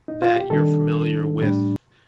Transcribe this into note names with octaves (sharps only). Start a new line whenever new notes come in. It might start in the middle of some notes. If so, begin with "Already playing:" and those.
D#4
F4
G4
C3 D#3 G3 D4 A4
A2 G3 D4